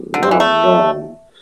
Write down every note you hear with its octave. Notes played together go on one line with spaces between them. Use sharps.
D3
C4
E3
A3